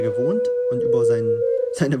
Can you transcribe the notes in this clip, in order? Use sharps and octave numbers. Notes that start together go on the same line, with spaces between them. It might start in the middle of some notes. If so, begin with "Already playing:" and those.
Already playing: B4
A#4
C5
B4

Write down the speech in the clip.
gewohnt und über sein, seine